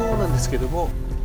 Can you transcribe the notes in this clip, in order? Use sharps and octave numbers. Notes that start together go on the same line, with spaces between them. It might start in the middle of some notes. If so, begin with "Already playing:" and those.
Already playing: B3 E5 A5
B2
B2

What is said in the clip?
なんですけども